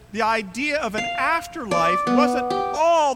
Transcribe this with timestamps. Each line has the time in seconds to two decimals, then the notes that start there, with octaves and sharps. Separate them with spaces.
0.98 F5
1.71 D5
2.07 B3
2.50 G4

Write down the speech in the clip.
the idea of an afterlife wasn't all